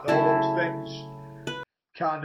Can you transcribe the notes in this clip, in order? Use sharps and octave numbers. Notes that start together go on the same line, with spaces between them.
C#3 F#3 A3 E4
B4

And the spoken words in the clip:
And all those things kind